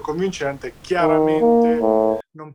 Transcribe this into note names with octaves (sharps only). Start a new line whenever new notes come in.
D#3
A#3
A2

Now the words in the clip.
convincente, chiaramente non